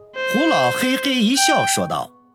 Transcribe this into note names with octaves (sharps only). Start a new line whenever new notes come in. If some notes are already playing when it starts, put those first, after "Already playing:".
C5
G5